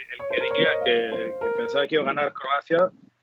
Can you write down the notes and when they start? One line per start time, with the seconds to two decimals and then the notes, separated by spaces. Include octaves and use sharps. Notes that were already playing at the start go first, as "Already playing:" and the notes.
0.19 C#5
0.30 C5
0.40 A#4
0.51 C#5
0.66 D#5
0.81 F5
1.12 C5
1.41 A#4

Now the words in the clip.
que, diga que, pensaba que iba a ganar Croacia,